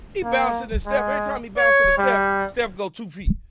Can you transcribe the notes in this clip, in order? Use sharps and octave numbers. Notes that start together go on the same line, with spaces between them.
A#3
G#3
C#5
G3